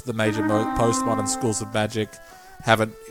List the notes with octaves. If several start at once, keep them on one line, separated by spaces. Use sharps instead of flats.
D#4
D4
D#4
C4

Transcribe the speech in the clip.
of the major mo- postmodern schools of magic haven't